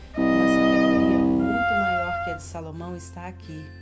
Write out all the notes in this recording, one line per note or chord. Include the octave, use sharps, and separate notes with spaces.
C2 D#5
F5